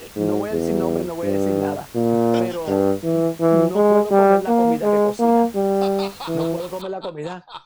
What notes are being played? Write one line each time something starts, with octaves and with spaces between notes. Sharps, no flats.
G#2
E2
G2
A#2
G2
E3
E3
G#3
G3
A#3
G#3
A#3
G3
E3